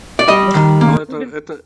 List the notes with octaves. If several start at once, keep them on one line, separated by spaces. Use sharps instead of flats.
D5
G3 D#5
D#3
A#3